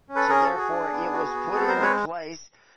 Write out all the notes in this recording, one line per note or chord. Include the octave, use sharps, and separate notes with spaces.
C#4
A4 B4
C#4 G#4 A#4
A4
F#4
G#4
D4
B3
F#4
B3
C4 A4
A#4 C5
G#3
B4 C#5